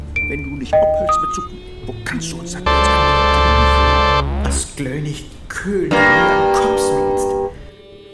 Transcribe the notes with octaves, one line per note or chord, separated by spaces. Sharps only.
D7
D#5 G5
D#6
C#2 A4 C5 D5
G2 A#3